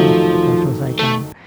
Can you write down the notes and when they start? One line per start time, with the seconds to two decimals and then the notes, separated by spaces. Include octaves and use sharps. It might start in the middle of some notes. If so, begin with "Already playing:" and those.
Already playing: F2 D#3 F3 F#3 A3
0.99 A3